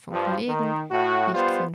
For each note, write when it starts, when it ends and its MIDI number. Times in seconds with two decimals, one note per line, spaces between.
0.10 0.37 43
0.10 0.37 53
0.48 0.84 51
0.90 1.33 45
0.90 1.33 66
1.34 1.63 55
1.34 1.63 59
1.34 1.63 65
1.34 1.63 72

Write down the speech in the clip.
von Kollegen, nicht von